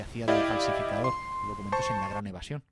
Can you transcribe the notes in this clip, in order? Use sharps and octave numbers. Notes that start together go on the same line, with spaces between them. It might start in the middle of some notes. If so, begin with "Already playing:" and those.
E4 G4 D5 D#5 F5
C6
C5 A5 C#6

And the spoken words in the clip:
hacía de falsificador de documentos en la Gran Evasión.